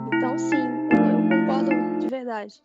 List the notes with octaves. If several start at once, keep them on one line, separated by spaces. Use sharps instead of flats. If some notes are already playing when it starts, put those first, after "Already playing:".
Already playing: C3 A3
E4
D#4
F3 A3 D4 D#4 F4
E4
D#4